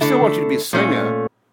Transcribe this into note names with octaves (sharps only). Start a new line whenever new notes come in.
D3 A3 E4
A#2 A3 C#4